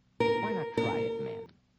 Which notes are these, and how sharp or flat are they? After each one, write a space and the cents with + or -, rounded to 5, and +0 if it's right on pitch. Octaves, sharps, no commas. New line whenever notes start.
A#4 +0
A#4 -35